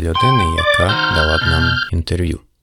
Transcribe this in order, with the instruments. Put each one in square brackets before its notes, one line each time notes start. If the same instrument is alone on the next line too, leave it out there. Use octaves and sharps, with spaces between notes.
[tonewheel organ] G5 [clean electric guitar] C6
[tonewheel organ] D5 D6
[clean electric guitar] D#3 F#4 C5 [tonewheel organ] F6 G6
[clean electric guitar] B2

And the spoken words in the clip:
людини, яка дала б нам інтерв'ю.